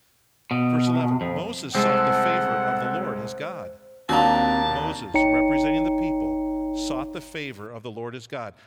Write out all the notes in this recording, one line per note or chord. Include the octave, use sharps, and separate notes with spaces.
B2
F2
C2 G#3 C4 A4 C5 F#5
D#2 A#3 C4 D4 F#4 A5 A#5
G1 D#4 C#5 G5 A#5 C#7